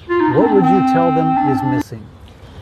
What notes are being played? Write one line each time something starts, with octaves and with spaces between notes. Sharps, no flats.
F4
D#4
D4
C4
D4
C4
C4
D4
C4
D4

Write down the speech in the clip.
What would you tell them is missing?